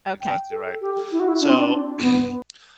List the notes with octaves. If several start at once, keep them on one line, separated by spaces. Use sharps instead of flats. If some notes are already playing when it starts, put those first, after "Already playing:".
G5
A4
G4
E4
F#4
E4
D4
C4
D4
B3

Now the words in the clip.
Okay. Exactly right. So